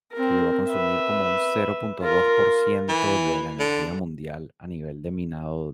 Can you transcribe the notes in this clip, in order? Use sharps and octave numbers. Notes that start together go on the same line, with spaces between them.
C4 A#4
B4 E5
F4 A#4
E3
D3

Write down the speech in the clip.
que llegó a consumir como un 0.2% de la energía mundial a nivel de minado